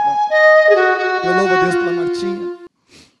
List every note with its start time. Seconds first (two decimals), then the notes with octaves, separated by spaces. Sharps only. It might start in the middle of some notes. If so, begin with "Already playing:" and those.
Already playing: G#5
0.30 D#5
0.69 G#4
0.75 F#4
0.98 F#4
1.22 F#4
1.44 F#4
1.68 F4